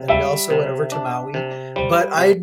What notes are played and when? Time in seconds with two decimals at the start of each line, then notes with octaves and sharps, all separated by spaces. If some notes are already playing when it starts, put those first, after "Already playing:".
Already playing: C3
0.08 G3 E5
0.50 C3
0.92 D4
1.34 C3
1.76 G3 C5
2.18 C3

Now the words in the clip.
and we also went over to Maui. But I had